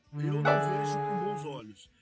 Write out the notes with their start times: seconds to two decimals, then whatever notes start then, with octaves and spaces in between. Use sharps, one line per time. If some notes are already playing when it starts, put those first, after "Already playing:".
0.11 D3
0.45 G#4 D5 E5 F#5